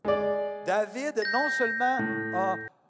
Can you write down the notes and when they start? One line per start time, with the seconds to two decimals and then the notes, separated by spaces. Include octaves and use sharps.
0.05 G#3 D5
1.22 G6 A#6
1.99 A2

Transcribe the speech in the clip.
David, non seulement a